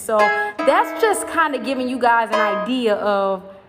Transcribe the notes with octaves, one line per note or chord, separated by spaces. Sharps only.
G#4 E5 G#5
D#4 E4 E5
E4 D#5 C6